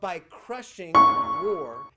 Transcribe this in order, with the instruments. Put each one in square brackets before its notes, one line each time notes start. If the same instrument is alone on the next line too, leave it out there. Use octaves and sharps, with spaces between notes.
[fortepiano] C#6